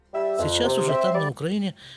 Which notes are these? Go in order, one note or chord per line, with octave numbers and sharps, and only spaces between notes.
G3 E5
F2
C3
C4 E5
G3 D5